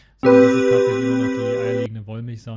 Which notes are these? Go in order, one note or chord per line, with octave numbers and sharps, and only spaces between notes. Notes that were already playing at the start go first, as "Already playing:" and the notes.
C4 G4 B4